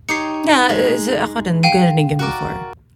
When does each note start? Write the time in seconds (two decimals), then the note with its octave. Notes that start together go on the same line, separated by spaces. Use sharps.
0.09 D#4 G4 C#5 C7 C#7
0.69 G#3
1.63 F5 G5 D#7
2.19 F#4 A#4 D5